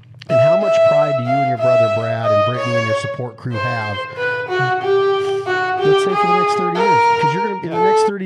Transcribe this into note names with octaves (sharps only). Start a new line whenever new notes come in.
E5
E5
F5
E5
D#5
C#5
C5
B4
F#4
G4
F#4
G4
G#4
A#4
A4